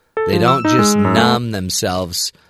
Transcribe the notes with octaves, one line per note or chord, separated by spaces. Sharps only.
A4
F3
E6
D#4
G#3
F#2
A3